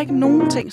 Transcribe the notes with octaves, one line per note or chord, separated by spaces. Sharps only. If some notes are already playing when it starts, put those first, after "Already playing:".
Already playing: C3
F3 F4
A#3 F4
C3 D#4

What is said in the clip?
ikke nogen ting,